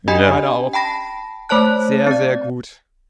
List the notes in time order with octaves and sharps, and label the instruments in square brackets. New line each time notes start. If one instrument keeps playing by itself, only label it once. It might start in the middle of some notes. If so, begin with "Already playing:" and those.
[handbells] C#4 D4 G4 D#5 G#5 B5
G5 A5 B5 A#6
A3 C5 C#5 A5 F#6
C4 D5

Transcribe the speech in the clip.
Ja. Meine auch. Sehr, sehr gut.